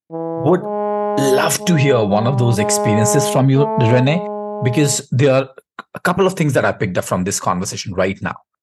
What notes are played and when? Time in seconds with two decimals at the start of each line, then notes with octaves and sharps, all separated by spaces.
0.11 E3
0.61 G#3
1.60 G#3
2.09 G3
2.58 G#3
3.56 A3
4.05 G#3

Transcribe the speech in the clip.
would love to hear one of those experiences from you, Renelle, because there are a couple of things that I picked up from this conversation right now.